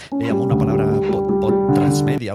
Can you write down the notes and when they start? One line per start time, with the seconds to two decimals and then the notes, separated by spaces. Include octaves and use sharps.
0.12 C#4
0.30 G3
0.51 D2
0.70 G3
0.90 G3
1.09 G3
1.29 G3
1.49 G3
1.68 D3
1.88 D3